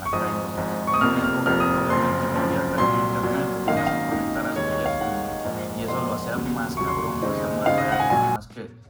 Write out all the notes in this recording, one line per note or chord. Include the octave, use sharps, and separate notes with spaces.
C#6
G#1 G#2 F3 D#6
G#1 G#2 F3
C#6
D#6
F1 F2 C3 F3 A#3 F6
F6
F1 F2 C3 F3 A#3 F6
D#6
F#1 F#2 F3 C4 C6
F#1 F#2 F3 C4
C2 A#2 F#3 C6
C2 A#2 F#3
G#1 F#2 D#3 A#3 D#4 F5
D#5
F5
G#1 F#2 D#3 A#3 D#4
D#2 D#3 G#3 C#5
C#5
F5
D#2 D#3 G#3 F#5
A#1 G#2 F3 A#3
A#1 G#2 F3 A#3 C6
F1 D#2 C#3 F#3
F1 D#2 C#3 F#3 C#6
C6
C#6
D#2 C#3 G#3 C4 D#4
D#2 C#3 G#3 C4 D#4 F5
D#5
F#5
G#5
A#1 A#2 F#3 G#5